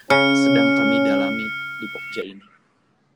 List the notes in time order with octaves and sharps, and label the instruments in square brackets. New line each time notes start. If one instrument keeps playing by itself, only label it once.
[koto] C#3 [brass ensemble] C#4 [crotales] F6 C#7